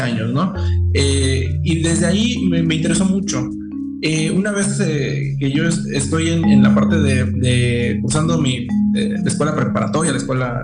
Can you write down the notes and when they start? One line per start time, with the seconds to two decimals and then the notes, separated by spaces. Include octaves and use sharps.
0.10 F#3
0.55 F2
1.00 F2
1.46 D3
1.91 G#3
2.36 C4
2.82 G#3
3.27 D#4
3.72 C#4
4.17 G#3
4.62 C#3
5.08 C#3
5.53 G#3
5.98 F#2
6.43 G#3
6.88 F#2
7.34 B2
7.79 G#3
8.24 B3
8.69 G#3
9.15 F3
9.60 G#3
10.05 C#4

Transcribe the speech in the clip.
años, ¿no? Eh, y desde ahí me, interesó mucho. Eh, una vez eh, que yo estoy en, la parte de, cursando mi escuela preparatoria, la escuela